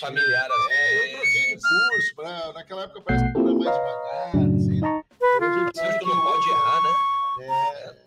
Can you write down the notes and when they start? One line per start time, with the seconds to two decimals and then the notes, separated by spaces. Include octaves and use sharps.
0.16 G6
0.50 D6
0.70 A#6
1.23 C#7
1.64 F6
1.91 A#6
3.09 A#1 B2 A3 F#5 G6 C7
3.35 A#3 C4 E4 F4 G4 A4
3.65 B4 C#5 D#5 F5 A#5
4.34 F#2 A2 C#3 F#3 D4
4.82 D#4 D#5 A5 A#5 C#6
5.21 B4
5.40 F4
5.76 E5
6.05 C#6
7.49 A#5